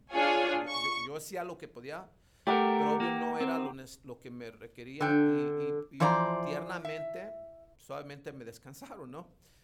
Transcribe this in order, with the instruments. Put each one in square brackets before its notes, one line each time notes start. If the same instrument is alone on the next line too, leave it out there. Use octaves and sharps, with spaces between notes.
[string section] D4 F4 G#4 C#5 G#5
C#6
[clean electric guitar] A3 A#4 [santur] G4 F#5 A#5
[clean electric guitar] A#3
C4
[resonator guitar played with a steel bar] D3 G5
E3 F3 C5 D5 A#5
E5